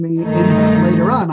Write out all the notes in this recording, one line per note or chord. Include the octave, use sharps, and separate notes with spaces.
G2 D#3 A3 D#4